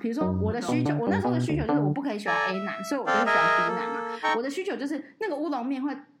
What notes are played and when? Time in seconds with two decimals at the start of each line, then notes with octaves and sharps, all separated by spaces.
0.21 F#2
0.69 B2
0.86 D3
1.07 G2
1.25 B2
1.50 D2
1.69 D3
2.27 A4 D5 G#5 A#5
2.53 E5
3.07 C4 A4 D5 F5 G5
3.26 G#4 A#4 D#5 E5
3.68 A#3 A4
4.23 D#4 A4 G5 A#5 C#6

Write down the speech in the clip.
比如说我的需求，我那时候的需求就是我不可以喜欢 A 男，所以我就喜欢 B 男嘛。我的需求就是那个乌龙面会